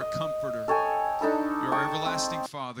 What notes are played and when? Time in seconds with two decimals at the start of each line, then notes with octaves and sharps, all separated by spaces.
0.01 D#5
0.68 A4 C#5 G5 G#5
1.21 D4 D#4 A4 B5
1.72 G5 A5 C#6
2.06 C4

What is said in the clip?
a comforter. You are our everlasting Father.